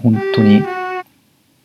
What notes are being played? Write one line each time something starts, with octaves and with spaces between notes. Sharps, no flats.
G4
F#4